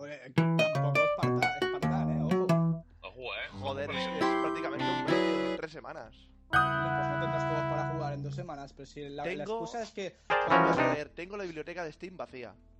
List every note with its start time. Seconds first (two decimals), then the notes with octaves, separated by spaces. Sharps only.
0.38 E3
0.59 D#5
0.75 C#3
0.95 D5
1.23 B2
1.42 F#5
1.62 F#4
1.82 D#2
2.31 F#3
2.49 E3
3.52 G2
3.89 F#3 C4 B4
4.21 E4 G4 C6 G6
4.75 C3 D4
5.08 F#3 E4 G#4 B4 D5
6.53 C#3 G3 E4 F#5 D#6 F#6 G6
10.30 G#4 A#4 C5 D5 G5 A5
10.50 E3 F3 C#4 F#4 A#4
10.77 C3 D4 D#4